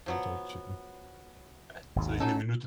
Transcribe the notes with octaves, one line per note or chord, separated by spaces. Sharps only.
F3 F#3 B3
G#1 D#2 G#2
F#3 C#4 D#4 A4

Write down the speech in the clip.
Bild direkt schicken. Soll ich eine Minute